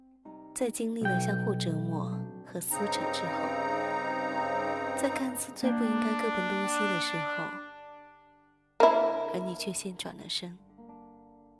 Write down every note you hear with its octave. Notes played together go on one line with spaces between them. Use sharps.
B1 G5
G2 C#3 C4 D#4 A#5
A#3 D4 G5
A#3 E4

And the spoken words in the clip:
在经历了相互折磨和撕扯之后，在看似最不应该各奔东西的时候，而你却先转了身，